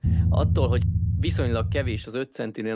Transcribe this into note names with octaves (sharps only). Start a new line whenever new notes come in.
D1 G1 E2 A2